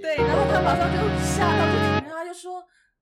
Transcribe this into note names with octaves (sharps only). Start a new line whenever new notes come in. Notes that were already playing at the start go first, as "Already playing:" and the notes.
D#2 C#3 F#3 A#4
C#5
D#5
F5
D#2 C#3 F#3
F#2 C#3 G#3 D#4 G#4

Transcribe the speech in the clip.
对，然后他马上就吓到，就停了，他就说